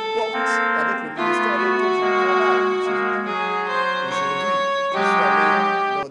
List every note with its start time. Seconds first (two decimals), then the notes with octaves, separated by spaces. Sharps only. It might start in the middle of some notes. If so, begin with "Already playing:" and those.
Already playing: A4
0.33 A#3 C4
1.17 A3 B3 F4
1.58 F#4
2.00 G#3 A#3
2.84 G#3 A#3
3.26 F#3 G#4
3.68 C5
4.10 C#5
4.94 F#3 G#3 G4